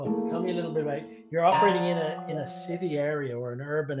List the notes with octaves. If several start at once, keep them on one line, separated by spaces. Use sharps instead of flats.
A3 A#3 E4 G#4
F3 F#3 D5 A#5